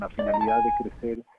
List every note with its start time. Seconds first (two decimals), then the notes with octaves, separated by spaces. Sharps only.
0.19 D5
0.26 D#5
0.34 A#5
0.41 A5
0.48 G#5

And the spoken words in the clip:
la finalidad de crecer